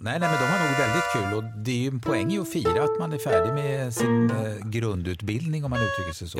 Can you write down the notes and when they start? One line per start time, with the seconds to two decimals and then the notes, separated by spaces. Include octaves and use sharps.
0.22 B4 D5 F5
2.06 E4
2.65 A4
3.29 A4 E5
3.96 F3 A#3
4.29 C3
5.74 C#5